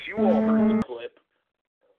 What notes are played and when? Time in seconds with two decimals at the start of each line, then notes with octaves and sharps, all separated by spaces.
0.17 A3
0.32 A3
0.46 A3
0.59 G#3